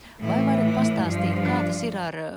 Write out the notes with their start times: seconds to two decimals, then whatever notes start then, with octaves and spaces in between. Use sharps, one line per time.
0.20 A2 E3 E4
0.61 E4
1.01 G2 F3
1.42 D4